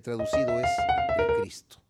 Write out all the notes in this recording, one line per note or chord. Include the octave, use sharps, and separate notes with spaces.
D#5
D#5
E5
F5
F5
F#5
F5
E5
A#4
A#4